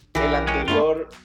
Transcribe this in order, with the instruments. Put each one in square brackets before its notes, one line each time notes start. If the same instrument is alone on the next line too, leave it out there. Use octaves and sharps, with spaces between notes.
[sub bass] B1 [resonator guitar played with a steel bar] E3 A#4 [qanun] G4
[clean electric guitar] G#3 C#4 [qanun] G5
[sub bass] F#2 [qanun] G#3 A3 B3 [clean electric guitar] F4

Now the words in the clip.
el anterior